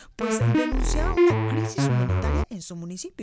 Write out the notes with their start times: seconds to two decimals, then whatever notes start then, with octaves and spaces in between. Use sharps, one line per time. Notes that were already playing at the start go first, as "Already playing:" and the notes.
0.21 A3
0.41 A#2
0.55 D#4
0.72 E1
1.17 F4
1.30 A2
1.78 C#3
1.89 B2
2.09 F#2
2.24 D2